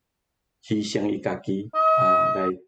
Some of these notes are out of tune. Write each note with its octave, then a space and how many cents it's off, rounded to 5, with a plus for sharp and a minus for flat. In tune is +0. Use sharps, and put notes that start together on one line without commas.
D#5 +40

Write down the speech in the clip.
牺牲伊家己啊，来